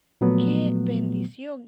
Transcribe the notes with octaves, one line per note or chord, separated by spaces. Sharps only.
A#2 F3 F#3 A3 B3